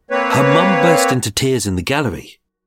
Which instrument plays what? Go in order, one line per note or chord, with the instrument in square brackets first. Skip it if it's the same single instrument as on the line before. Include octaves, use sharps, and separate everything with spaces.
[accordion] A#3 C4 B4 C#5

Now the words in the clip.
her mum burst into tears in the gallery